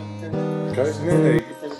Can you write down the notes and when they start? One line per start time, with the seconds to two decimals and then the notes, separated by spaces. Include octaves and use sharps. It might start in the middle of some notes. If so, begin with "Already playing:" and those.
Already playing: G#2
0.32 D#3 G3 B3
0.72 G#2
1.11 D#3 G3 B3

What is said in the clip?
Kaj? Ne, ne,